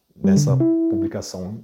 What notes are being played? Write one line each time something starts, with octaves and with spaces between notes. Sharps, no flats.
G3
D3
C3
E4